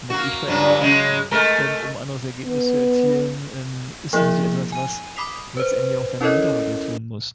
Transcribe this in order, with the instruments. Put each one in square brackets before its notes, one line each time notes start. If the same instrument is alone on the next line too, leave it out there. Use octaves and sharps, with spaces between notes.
[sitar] A#3 F#4
G2 A#2 F#3
C#3 F#3 G#3
G#3 A3 A#4
[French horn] B3
[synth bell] F3 A#3 E4 G#4 E5
G#5 D#7
B5 D6 D#6 B6 C7 F7
B4 C5
C#4 E4 A4 A#4 C#5 D#5